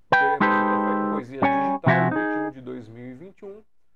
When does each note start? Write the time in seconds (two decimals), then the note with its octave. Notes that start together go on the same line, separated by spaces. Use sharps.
0.12 B4 G5
0.40 G#3 D#4 G4 A4 B4 C5
1.42 G3 C#4 C#5 G#5
1.86 C3 F3 F#4 G#4 E5 G#5
2.11 D#4 G#4